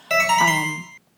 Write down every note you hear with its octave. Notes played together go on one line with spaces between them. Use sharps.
E5
C#6
A#5
B5
C6